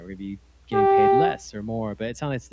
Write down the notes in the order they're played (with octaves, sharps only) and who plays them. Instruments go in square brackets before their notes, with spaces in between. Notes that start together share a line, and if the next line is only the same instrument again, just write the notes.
[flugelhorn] G4